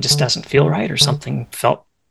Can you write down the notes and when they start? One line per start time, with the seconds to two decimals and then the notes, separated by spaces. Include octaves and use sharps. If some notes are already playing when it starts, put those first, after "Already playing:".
0.11 D3
0.56 D3
1.01 D3